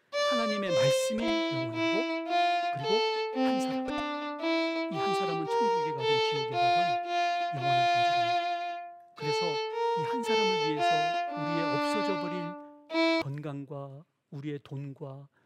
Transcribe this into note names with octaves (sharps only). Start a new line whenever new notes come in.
D5
C5
E4
E4
F4
A4
C4
D4
E4
G4
A#4
A4
F4
F4
F4
A4
A#4
A4
F4
D4
E4